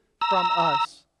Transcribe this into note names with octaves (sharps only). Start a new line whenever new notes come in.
A#5 E6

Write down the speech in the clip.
from us,